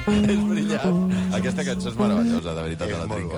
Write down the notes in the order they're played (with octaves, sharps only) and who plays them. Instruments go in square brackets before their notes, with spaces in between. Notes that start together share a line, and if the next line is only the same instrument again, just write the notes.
[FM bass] G#3
F#3
F3
F#3
G#3
A#3